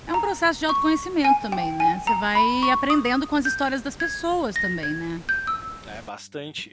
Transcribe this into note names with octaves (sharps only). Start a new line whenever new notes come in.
A#5
C#6
G#5
G5
G#5
A#5
B5
C#6
D#6
G6
G#6
A#6
G#6
G6
E6